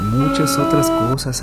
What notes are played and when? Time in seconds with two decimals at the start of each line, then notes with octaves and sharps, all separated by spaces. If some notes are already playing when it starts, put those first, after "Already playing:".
Already playing: E6
0.20 C#4
0.60 E4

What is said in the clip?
muchas otras cosas